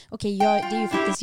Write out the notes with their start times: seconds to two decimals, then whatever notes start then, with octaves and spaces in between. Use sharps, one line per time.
0.40 G5
0.62 F4
0.91 D4 E4 G4